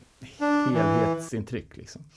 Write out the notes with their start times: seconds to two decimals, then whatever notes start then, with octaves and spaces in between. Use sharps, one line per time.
0.41 D4
0.73 E3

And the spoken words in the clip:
helhetsintryck liksom.